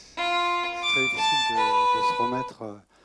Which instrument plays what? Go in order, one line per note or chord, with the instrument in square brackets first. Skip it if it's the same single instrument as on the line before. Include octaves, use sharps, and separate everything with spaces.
[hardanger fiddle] F4
D6
A5
B4